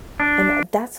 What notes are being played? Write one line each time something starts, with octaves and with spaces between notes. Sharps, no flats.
D4